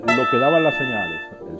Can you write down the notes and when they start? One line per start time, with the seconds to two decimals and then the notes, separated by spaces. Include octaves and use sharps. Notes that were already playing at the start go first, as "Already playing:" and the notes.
0.08 E5 A5